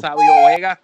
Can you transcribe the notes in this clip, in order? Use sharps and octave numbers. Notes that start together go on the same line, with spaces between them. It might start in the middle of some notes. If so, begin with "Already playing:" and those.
G#5
G5
F5